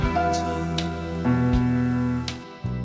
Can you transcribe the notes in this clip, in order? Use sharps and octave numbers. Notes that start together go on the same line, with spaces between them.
F5
B2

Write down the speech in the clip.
晨，